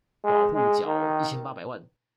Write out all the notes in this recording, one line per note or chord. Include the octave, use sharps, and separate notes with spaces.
G#3
G#3
D#3